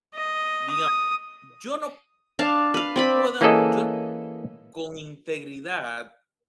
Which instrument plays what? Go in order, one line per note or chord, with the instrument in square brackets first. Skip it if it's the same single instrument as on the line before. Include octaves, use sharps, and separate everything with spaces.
[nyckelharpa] D#5
D#6
[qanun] D4 F5 A5
B4 F5
C4 D5 B5
[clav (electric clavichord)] E3 A#3 C#4 G#4 A4 D#5